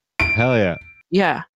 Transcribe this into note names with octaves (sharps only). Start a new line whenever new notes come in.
D7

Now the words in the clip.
Hell yeah. Yeah.